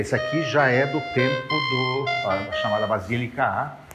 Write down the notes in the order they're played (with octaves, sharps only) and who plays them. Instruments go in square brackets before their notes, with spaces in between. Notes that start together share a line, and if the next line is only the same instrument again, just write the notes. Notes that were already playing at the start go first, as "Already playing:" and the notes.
[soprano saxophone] D#5
F#4
F5
C5
C6
F5
D4
D#5